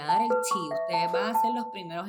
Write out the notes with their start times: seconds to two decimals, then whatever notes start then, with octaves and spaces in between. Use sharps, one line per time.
0.09 A5
0.30 B4
0.51 C#6
0.71 E5
0.93 A5
1.14 B4
1.34 A5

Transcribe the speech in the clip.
a dar el tea. Ustedes van a ser los primeros